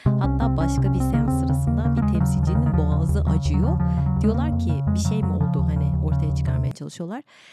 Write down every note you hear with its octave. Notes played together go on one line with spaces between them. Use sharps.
C3 G#3
C2 C#4
C3 C4
C2 C#4
C3
C#4
C2 C4
C#3 A#3
D#2 C4
C#3
D#2 A#3
C#3 A#3
A#3
D#2 G#3
G#3
C#3 F#3
D#2
F3
D#3
C#3
D#3
D#2 F3
C#3
D#2
C#3 F#3
D#2
F#3
C#3 F3
D#2 F3
C#3
F#3
D#2
G#3
C#3 A#3
F2
C#3
F2 G#3
C#3 F#3
F2 F#3
C#3 F3
D#2
C#3
D#2
C#3
D#2
C3